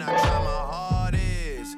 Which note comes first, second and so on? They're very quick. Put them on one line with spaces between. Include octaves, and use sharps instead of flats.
A4 B4 C#5 A5 D5